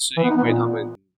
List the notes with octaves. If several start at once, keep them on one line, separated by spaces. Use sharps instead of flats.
E3
B3
D#4
B3
A#2